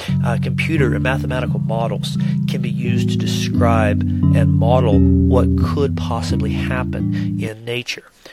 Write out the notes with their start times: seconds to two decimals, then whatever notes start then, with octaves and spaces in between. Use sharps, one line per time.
0.08 F#2 C#3 F#3
0.77 E2 D3 A3 D4
1.46 C#3 E3 G3
2.16 C#3 E3 G3
2.85 A2 E3 G3 B3 F#4
3.53 F#2 D3 F#3 B3 D4
4.23 F#2 D3 F#3 C#4
4.92 E2 B2 F#3 C#4 G4
5.61 F#2 E3 B3
6.30 E2 C#3 G3 C#4 E4
7.00 A2 E3 G3 D4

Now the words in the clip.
Uh, computer and mathematical models can be used to describe and model what could possibly happen in nature